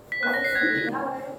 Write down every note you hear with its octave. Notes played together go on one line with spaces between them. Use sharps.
B6
F#6
A#6
C7
G#6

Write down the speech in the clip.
Conceição de Gal, né?